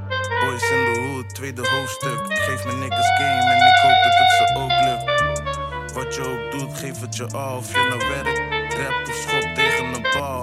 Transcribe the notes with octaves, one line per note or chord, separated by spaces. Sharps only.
C5
A#4
B4
A#4
C5
C#5
D#5
D5
C#5
F5
F#5
F5
F#5
F5
F#5
F5
F#5
F5
F#5
F5
F5
D5
C#5
B4
A#4
B4
C5
A#4
A4
A#4
B4
A#4
A4
A4
A#4
C5